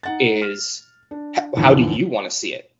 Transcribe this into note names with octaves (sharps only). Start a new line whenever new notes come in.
D#4 F#5 A6
F6
D4
E2 A2 D3 D#3 F3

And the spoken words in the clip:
is how do you want to see it?